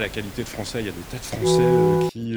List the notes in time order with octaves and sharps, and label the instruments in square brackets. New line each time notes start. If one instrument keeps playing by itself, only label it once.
[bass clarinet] E3 [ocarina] F#4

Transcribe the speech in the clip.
la qualité de Français. Il y a des tas de Français euh, qui